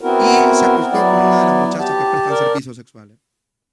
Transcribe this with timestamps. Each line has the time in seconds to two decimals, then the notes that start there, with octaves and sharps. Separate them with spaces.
0.01 B3 C4 E4 F#4 A#4
0.92 F#3 B3 E4 D5
1.79 G4 A5
2.30 A#4 D5